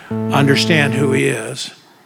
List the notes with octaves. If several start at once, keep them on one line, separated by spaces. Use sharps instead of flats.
A2 A3